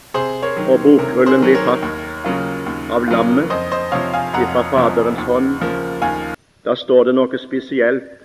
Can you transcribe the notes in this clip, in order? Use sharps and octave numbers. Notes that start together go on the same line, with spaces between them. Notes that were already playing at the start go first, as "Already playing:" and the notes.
C3 G#4 C5
A#4 C#5
D#3 F#3
C3 A#4
G#4 C5
D#3 F#3
A#4 C#5
D#2
C#3 F#3 A#3 F4
D#2
C#3 F#3 A#3 F4
F2 C5 D#5
C5 D#5
C3 F3 C#5 F5
F5 G#5
F2 F#5 A#5
C3 F3
D#2
C#3 F3 A#3
D#2 F5 G#5